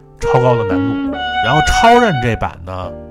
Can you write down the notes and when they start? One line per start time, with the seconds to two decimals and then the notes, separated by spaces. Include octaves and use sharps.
0.22 A#4
0.69 C#4
1.16 F#5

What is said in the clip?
超高的难度。然后超任这版呢，